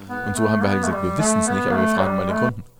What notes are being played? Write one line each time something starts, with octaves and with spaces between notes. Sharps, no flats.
B3
A3
B3
A3
G3
A3
B3
A3
F#3
G3
A3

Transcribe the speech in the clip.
Mhm. Und so haben wir halt gesagt, wir wissen es nicht, aber wir fragen mal den Kunden.